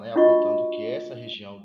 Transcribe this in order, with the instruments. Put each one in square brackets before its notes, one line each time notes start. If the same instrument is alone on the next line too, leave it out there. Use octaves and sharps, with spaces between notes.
[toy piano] D4 F4 F#4 D#5 C#6